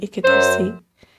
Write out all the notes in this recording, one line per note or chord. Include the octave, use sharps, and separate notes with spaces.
F#2 C5